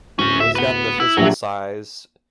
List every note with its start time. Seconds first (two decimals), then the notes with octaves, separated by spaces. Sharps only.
0.19 D1 C#4 F#4
0.40 E5
0.55 B4 F#5
1.00 E4
1.17 A#1 F#3 G4 E5